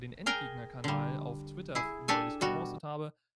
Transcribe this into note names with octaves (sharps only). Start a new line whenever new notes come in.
G#4 A#4 G5 G#5
D3 G3
E4 G#4
D4 G4 A4 G#5
B2 G3 F#4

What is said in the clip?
den Endgegner-Kanal auf Twitter neulich gepostet habe.